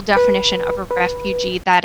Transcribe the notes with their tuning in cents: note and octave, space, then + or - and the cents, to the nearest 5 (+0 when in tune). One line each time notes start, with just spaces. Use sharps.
B4 -15
B4 -10